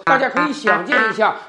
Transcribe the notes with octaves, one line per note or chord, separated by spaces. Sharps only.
E3
F3
G#3
B3
A3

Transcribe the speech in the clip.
大家可以想见一下。